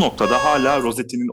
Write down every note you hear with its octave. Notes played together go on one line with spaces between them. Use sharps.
C#5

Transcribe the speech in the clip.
noktada hala rozetinin